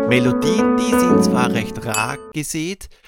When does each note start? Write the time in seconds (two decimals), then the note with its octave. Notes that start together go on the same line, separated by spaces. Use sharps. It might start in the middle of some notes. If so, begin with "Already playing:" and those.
Already playing: A3 C#4
0.08 B3
0.26 B3
0.42 A3
0.58 B3
0.92 B3
1.08 G#2 F#3 A3 C#4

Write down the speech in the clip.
Melodien, die sind zwar recht rar gesät,